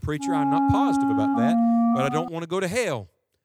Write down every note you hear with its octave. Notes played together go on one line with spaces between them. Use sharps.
C#4
A#3
B3
B3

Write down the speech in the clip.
Preacher, I'm not positive about that, but I don't want to go to hell.